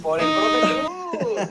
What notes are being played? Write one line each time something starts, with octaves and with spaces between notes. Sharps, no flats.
D#4